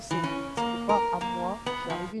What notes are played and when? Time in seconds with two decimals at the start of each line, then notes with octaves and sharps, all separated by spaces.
0.11 E3
0.24 C#4
0.57 A#3
0.89 A#4
1.21 A#3
1.66 B3
1.90 F3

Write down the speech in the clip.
ce n'était pas à moi, je suis arrivé